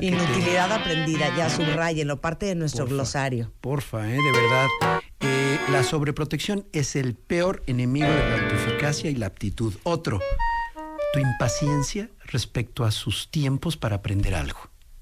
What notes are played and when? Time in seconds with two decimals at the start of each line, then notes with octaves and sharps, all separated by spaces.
0.13 E3 F#4
0.42 F3 B4
0.80 C4
1.14 F3
1.44 D2 B2
1.60 E3 D4
4.19 C6
4.34 A#4
4.81 E2 E3 F#4 A#4
5.20 A#3 D4 G#6
5.62 F#4
8.01 B1 E2 A3 C#4 D4 B4 D5 F5
8.36 G2 A#2 F#6 G#6 C#7
8.67 A#4 F#7
10.20 C#5
10.40 A#5
10.76 D#4
10.98 D5
11.23 G#5
11.42 D5
11.67 B4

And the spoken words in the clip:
que te- Inutilidad aprendida, ya subrayenlo, parte de nuestro Porfa, glosario. Porfa, eh, de verdad. Eh, la sobreprotección es el peor enemigo de la autoeficacia y la aptitud. Otro, tu impaciencia respecto a sus tiempos para aprender algo.